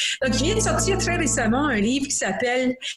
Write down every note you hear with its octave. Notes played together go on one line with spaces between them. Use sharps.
A#1 A3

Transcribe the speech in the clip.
Donc, il vient de sortir très récemment un livre qui s'appelle